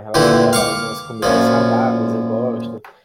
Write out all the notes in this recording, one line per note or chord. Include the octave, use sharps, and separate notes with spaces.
A#2 D3 E3 G4
F5 C#6 D6
F#2 A#2 F3